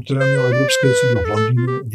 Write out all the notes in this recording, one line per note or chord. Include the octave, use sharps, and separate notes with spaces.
C5
B4
D5
C5
B4
B4
A4
A4
F4
G4